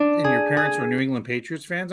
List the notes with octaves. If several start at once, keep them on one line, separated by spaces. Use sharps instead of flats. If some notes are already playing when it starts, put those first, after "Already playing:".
Already playing: D4
G#4
G#4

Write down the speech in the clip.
and your parents were New England Patriots fans?